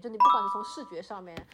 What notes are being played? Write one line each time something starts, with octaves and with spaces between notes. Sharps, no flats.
B5 D6 E6